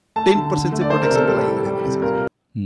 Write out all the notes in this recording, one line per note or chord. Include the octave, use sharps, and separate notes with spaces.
A3 A5
D3
D3
A3
D5
A3 C5
A#4
C3
A4
G3 A4
A2
G3
C3
A#2 A#4